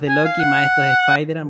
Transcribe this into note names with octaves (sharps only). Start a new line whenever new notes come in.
G#5
F5
F#5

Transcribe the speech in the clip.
de Loki, más estos de Spider-Man,